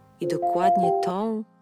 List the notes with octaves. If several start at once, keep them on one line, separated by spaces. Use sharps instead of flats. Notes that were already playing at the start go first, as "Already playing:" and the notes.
F4 A4 C5
F5
F5
G4 G5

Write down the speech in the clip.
i dokładnie tą